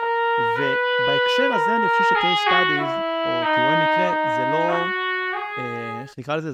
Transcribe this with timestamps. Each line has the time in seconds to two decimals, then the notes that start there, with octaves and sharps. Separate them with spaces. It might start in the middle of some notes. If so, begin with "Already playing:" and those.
Already playing: A#4
0.56 B4
1.51 A#4
2.15 G#4
2.47 F#4
2.79 E4
3.42 D#4
4.06 D#4
4.69 F#4
5.34 G#4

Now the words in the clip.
ובהקשר הזה אני חושב ש-case studies, או תיאורי מקרה, זה לא, אה, איך נקרא לזה?